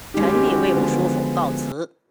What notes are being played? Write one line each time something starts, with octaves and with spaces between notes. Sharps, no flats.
D#3 G#3 C#4 G4
G4
F#4
D3 F3 G#3 B3